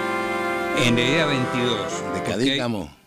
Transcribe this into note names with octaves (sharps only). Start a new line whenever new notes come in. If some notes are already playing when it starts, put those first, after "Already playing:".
Already playing: A2 G3 C4 F4
E2 C3 E3 G3
G2 D3 F3